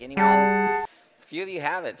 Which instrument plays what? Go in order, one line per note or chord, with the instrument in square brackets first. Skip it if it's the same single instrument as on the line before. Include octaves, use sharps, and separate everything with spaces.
[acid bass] G3 [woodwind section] G#4 F#5 A5